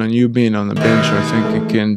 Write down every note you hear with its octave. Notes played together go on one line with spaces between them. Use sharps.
D#2 B2 A3
E3 G#3 A3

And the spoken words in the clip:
and you being on the bench, I think it can